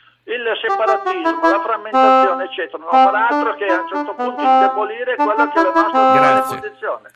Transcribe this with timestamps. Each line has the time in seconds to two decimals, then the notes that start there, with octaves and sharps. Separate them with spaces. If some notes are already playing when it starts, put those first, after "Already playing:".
0.69 G4
0.86 G4
1.06 F#4
1.24 E4
1.43 E4
1.93 C4
2.93 C4
3.31 D4
3.69 E4
3.94 D4
4.19 B3
4.37 D4
4.43 C4
5.19 D4
5.38 D4
5.56 E4
5.75 E4
5.94 C4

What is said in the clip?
il separatismo, la frammentazione, eccetera, non farà altro che a un certo punto indebolire quello che è la nostra attuale Grazie. posizione.